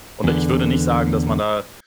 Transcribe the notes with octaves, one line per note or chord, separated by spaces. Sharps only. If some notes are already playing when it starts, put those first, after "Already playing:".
E2 D3